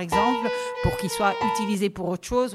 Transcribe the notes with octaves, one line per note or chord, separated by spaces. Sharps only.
A#4 A5 B5
B4
B4
A#4
A5 B5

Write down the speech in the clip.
exemple, pour qu'il soit utilisé pour autre chose.